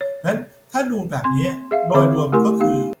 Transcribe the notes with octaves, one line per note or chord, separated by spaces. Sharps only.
C#5
C4 C6
G#4 E5 F5
D3 C4 G#4 C#5 E5 D6
A3 E4 G4 A#4 G#5 C6
B3 D#4 G4 F5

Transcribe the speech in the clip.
นั้นถ้าดูแบบนี้โดยรวมก็คือ